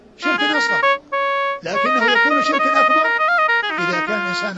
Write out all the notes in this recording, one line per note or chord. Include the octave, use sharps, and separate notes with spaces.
F4
G#4
A#4
A#4
C#5
C#5
C#5
D#5
A#4
G#4
A#4
D#5
D#5
C#5
D#5
D#5
D#5
A#4
D#5
F5
D#5
A#4
G#4
D#4
F4
D#4
F4